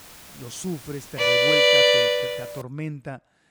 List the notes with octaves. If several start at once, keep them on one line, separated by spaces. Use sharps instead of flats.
B4 D5